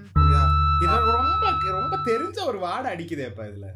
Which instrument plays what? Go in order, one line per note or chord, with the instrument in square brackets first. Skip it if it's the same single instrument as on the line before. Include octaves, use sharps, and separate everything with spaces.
[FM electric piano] D#2 D3 [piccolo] E6